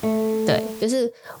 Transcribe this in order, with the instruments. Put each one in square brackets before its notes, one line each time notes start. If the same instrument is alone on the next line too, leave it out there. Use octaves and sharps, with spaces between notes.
[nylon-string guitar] A3